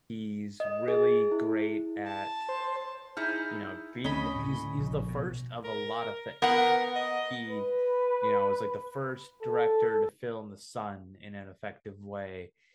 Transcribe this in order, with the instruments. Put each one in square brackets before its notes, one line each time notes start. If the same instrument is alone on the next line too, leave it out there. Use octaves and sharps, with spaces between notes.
[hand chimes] D#5
G#4
E4
[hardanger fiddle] A5
[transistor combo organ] C5
[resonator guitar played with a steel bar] D#4 E4 G#4 [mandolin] F6
[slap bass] D2 A3 C4 [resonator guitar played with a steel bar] C#4 [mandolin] D#5 B5
[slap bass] A2 D3
A#1
B2
[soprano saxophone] A#4
[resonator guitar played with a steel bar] B3 F#5 [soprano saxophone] A#4
[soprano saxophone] D#5
[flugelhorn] B4
A4